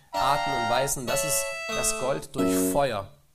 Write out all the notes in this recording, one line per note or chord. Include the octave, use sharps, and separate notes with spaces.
D4 F5 G5 A5 A#5
C#5 E5 A5 B5
A3 D#6
F#2 E5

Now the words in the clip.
Arten und Weisen. Das ist, dass Gold durch Feuer,